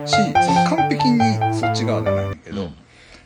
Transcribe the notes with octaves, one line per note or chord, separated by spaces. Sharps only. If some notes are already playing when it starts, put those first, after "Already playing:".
Already playing: D3
F5
F3 G5
A5
G5
D3 G5
A5
A2 G5
G5
A2 F5
G2 D5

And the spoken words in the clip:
し、その完璧にそっち側ではないねんけど、うん